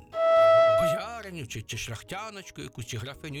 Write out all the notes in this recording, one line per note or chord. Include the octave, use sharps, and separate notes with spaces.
E5